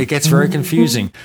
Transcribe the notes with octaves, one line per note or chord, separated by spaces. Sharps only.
D#3
E3
F#3
A#3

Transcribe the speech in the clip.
it gets very confusing.